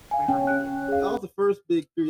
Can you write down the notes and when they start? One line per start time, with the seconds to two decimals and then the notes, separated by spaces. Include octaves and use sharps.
0.11 F5 G#5
0.28 C#4 G5
0.47 F#6
0.88 G#4 F5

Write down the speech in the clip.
In her head. Y'all's the first big three.